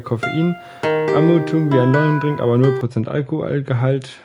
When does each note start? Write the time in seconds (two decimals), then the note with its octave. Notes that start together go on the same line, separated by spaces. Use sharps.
0.23 F5
0.83 D#3
1.08 G4
1.71 E4
1.94 B4
2.63 G4